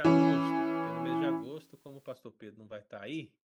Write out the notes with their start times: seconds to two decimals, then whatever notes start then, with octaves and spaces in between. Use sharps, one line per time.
0.05 E3 C#4